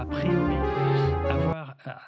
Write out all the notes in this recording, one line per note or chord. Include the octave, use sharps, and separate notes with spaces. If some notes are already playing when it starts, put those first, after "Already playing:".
Already playing: D#2
D4
C#3
F3 F4
C#2 G4
G#4
C#3 F3 A4
G#4
E2 G#4
C#5
C#3 E3